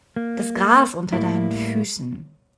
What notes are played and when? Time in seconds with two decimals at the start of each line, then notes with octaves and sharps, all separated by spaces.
0.16 A#3
1.13 A2 G3 A#3 E4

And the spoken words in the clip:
das Gras unter deinen Füßen.